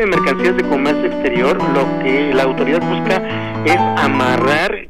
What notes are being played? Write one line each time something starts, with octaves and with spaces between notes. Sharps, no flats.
F#3 D6
B3
D4
D4
D4
F#3
E3 B5
D4
D4
E3
B3
E3
A3
A2
A2
G5
A3 A5
A2
B5
E3
C6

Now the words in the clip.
de mercancías de comercio exterior, lo que la autoridad busca es amarrar